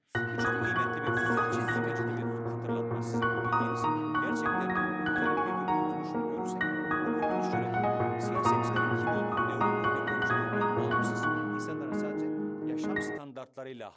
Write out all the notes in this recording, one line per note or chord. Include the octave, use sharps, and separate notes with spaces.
A#2 F#6 A#6
A#3 F#6
D#6 G#6
A#2 G#6
C#6 F#6
A#3
A#2 F#6
G#6
C#6 F#6
A#3
D#6 G#6
A#2
F#6 A#6
A#3
A#2
A#3
A#2
A#3
A#2
A#3
C#6 F#6
A#2
C#6
A#5 D#6
A#3
C#6
D#3 A#5 D#6
D#3
C#6 F#6
A#3
D#6 G#6
F#3
A#6
D#3 D#6 G#6
D#3
F#6
G#6
A#3 C#6 F#6
G#5 C#6
F#3
D#3 F#5 A#5
D#3
A#3
F#3
D#3 F#6 A#6
D#3
D#6 G#6
A#3
D#5 G#5
F#3
A#2 F#5
G#3 F#5
D#5 G#5
A#2
G#3
C#6
A#2 A#5 D#6
G#3
C#6 F#6
A#2
D#5 G#5
G#3
D#6
A#2 C#6 F#6
G#3 A#5 D#6
A#2 C#6 F#6
G#3 F#6 A#6
F#6
A#2 D#6 G#6
G#3
A#5 D#6
A#2
C#6 F#6
G#3
D#3 C#6 F#6
G#3
D#3
G#3
D#3
G#3
D#3
G#3
A#6